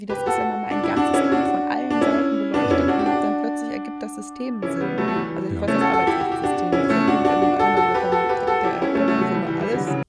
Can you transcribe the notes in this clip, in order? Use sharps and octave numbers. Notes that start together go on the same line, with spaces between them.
G4 B4
F#4 A4
D4
E4
D4 F#4
C#4 E4
D4 F#4
D4
C#4 E4
B3 D4
C#4 E4
D4 F#4
G4
D4 F#4
C#4 E4
G3 B3
F#3 A3
A3
E3 G3
A3 C#4
F#4 A4
F#4 A4
E4 G4
F#4
G4
D4 F#4
C#4 E4
A3 C#4
D4 F#4
D4 F#4
D4 F#4
F#4 A4
F#4 A4
G4 B4
F#4 A4
G4 B4
F#4 A4
E4 G4
C#4 E4
A3 C#4
F#3 A3
F#3 A3
E3 G3
E3 G3
E3 G3
D3 F#3
C#3 E3